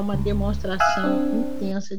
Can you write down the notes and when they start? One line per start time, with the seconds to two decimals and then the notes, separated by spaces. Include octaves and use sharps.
0.14 C#2
0.80 E5 F5 G#5 D#6 E6 F#6
1.04 C4 D4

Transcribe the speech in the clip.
uma demonstração intensa